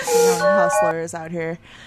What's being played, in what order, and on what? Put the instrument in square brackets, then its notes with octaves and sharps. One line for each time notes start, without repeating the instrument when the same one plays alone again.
[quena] A#4 B4 [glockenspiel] G#5
[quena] D5 [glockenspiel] C#6 F#6
[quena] D#5 [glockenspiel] G#5